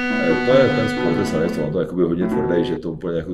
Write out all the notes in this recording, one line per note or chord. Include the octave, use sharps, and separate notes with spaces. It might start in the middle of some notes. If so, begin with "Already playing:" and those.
Already playing: B3
A2
B2
D3
D3
B2
D3
B2
A2
A2
B2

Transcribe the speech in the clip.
A to je, ten sport je samozřejmě to jakoby hodně tvrdý, že to úplně jako